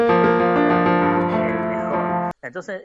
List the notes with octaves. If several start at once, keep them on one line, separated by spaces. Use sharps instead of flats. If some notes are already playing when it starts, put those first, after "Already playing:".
Already playing: A#3
F3
A#3
F3
D4
F3
F3
G2
F3
A3
E4
E4
F3
F3
F3